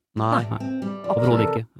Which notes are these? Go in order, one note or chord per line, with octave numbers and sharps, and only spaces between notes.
G3
A2
C4
G3
F3 D5
A#4
C3
A4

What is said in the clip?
Nei. Overhodet ikke.